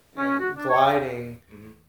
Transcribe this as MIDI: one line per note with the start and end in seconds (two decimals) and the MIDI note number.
0.17 0.35 61
0.40 0.50 66
0.56 0.69 62
0.69 0.83 73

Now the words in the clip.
and gliding Mhm.